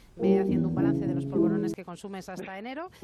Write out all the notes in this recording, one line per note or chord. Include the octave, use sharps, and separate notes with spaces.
G3 A#3
E2
C#3 E3
C#3
E3 G#3